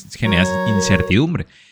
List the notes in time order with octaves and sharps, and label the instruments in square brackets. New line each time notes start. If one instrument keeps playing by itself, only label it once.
[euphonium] F#3 [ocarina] A#4 [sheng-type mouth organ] C#5 A#5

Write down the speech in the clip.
genera incertidumbre